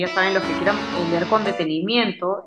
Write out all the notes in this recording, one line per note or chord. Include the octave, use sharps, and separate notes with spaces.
E4
C#2 F#2 C#3 C#4
D3 A3
G2 A5
B4 D5 F5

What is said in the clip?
ya saben los que quieran eh, leer con detenimiento.